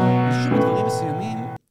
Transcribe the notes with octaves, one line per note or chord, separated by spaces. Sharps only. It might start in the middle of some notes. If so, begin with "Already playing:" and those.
Already playing: B2 F#3 F#5
A2 E3